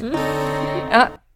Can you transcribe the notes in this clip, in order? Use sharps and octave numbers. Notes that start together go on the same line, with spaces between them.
D3 C4 D#4 A4 C#5 A#5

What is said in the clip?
Mm. Ja,